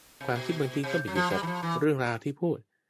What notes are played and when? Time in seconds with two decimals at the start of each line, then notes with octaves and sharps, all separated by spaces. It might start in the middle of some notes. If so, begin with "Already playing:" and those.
0.21 C3
0.36 B2
0.83 C3
1.07 F#3
1.15 F3
1.30 G3
1.43 E3
1.47 F3
1.63 E3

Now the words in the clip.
ความคิดบางทีก็ไปอยู่กับเรื่องราวที่พูด